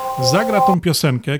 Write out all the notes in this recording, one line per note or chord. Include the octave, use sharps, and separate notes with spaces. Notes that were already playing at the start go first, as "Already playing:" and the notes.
Already playing: C5 G5 C6
C5
G5 C6